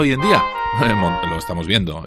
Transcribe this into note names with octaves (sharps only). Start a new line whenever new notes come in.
G#3 D#4 G4 C5 C6
A#4 A#5
G3 C#4 F4